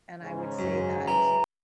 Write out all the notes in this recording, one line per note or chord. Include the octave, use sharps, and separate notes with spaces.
G#2 C#3
F#2
E3 A#5